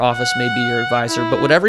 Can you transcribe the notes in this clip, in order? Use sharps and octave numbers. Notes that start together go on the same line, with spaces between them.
F#5
E4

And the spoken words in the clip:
office may be your advisor, but whatever